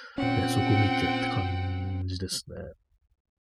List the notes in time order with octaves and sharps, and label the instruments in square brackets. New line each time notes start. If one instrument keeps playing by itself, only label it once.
[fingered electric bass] A#2 C#4 [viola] C4 [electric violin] F#5 G5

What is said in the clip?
ね、そこ見てって感じですね。